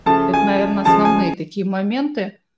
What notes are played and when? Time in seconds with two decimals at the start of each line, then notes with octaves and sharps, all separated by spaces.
0.06 C#3 F3 A3 A5
0.34 G#5
0.85 C#3 F3 G#3 A5
1.05 G#5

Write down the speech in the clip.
это, наверное, основные такие моменты–